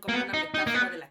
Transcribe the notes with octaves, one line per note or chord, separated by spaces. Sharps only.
A#3
B3
D#4
D#4
A#3
B3